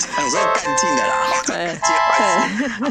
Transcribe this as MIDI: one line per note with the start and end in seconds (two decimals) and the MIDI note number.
0.13 0.35 83
0.35 0.56 69
0.35 0.56 72
0.35 0.56 73
0.35 0.56 75
0.35 0.56 76
0.65 1.38 72
0.65 1.38 81
1.82 2.43 76
1.82 2.43 80
1.82 2.43 81
1.82 2.43 83
1.82 2.43 84